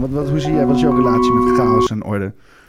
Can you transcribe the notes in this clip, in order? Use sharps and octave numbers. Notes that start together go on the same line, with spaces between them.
F#4 C#5
F#5
B3
B5
F#4
C#6
B5
B3 C#6
F#4
C#6